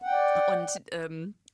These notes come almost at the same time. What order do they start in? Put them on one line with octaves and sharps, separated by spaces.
F#5 G5 D5